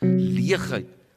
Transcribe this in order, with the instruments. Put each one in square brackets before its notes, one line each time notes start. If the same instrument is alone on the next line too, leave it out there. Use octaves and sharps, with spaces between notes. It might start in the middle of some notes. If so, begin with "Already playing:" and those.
[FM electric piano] C3 F#3